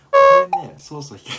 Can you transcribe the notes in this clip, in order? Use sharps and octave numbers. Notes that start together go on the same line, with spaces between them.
C#5